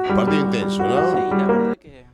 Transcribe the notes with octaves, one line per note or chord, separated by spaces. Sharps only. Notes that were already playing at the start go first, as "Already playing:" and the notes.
Already playing: F#4
G3
G3
G3
G3
F#4
F#4
F#4
G3
A#3